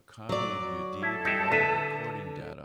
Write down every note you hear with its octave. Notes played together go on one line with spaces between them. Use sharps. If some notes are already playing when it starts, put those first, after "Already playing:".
F#3 D5
E4 A4
G3 D#4 E4
D3 B4 E5 A5